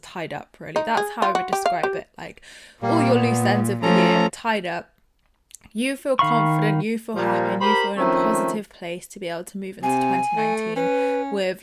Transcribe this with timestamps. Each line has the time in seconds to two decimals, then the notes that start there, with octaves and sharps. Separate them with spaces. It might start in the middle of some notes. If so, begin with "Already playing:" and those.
0.76 D#4
0.97 G#4
1.22 F4
1.35 F#4
1.53 G4
1.66 F5
1.83 G4
2.82 A#2 G3 A#3
3.14 B3
3.82 F3 A3 C#4 A4 A#5
6.19 D#3 F5 B5 C#6
7.16 A#2 F3 G3
7.61 G4 A#4 C5 B5
7.97 D#3 F3 A3 C4 C#4 E4
9.83 C3 G#5
10.36 A3
10.76 C#4 B4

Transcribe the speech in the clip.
tied up really. That's how i would describe it. Like all your loose ends of the year are tied up you feel confident, you feel happy, and you feel in a positive place to be able to move into 2019 with